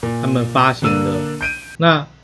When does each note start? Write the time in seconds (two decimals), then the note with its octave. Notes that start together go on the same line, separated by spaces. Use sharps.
0.03 A#2
0.82 D3 A#3 D4 E6 D#7
1.41 G6 D7 D#7